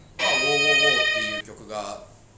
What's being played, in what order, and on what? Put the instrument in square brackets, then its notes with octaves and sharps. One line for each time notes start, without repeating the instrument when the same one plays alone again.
[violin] D#5